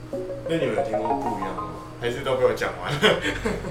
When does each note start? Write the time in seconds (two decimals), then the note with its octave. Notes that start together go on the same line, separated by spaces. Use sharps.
0.13 C4 F#4 C#5
0.29 C#5
0.46 C5
0.62 C5
0.78 C#5 F5
0.93 D#5 F#5
1.05 A#5
1.10 C#4 G#4 F5 G#5
1.22 G#5
1.26 F#5 A#5
1.42 G#5 C6
1.58 C6 D#6
2.07 C4 D#4 F#4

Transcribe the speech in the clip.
那你们有听过不一样的吗？还是都被我讲完了？